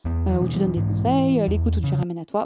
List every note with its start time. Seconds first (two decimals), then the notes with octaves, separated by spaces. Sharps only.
0.05 E2 B3
0.29 E3
0.41 B2
0.54 E3
0.77 G#2 E3
1.48 E2
1.83 C#3